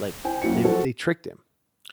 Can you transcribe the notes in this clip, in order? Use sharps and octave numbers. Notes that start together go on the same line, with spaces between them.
E4 C5 G5 G#5
F#2 A#3 E4 F#4 C#7
F3 F#4 A4 C5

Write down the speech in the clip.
Like they they tricked him,